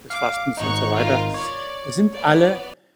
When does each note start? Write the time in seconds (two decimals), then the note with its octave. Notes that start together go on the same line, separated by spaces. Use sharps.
0.10 F5 D6
0.57 G#1 D#4 C#5 C#6 F#6
0.95 F4 A#4 F5
1.34 C#5 D5
2.13 B3 D5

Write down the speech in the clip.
des Fastens und so weiter. Das sind alle